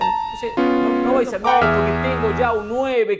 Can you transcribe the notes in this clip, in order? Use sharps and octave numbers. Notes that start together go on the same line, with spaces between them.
A5 A#5
B3 C#4 F4
F#5 G5 A#5 D6
E2 G#4 E5 F6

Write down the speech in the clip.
Entonces, no, no va a decir, no, porque tengo ya un 9,